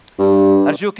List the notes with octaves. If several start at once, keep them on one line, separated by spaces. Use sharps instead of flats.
G2